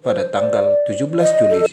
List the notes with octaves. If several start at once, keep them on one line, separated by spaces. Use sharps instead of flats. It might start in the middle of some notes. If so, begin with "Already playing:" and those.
C5
D5
D#5
A4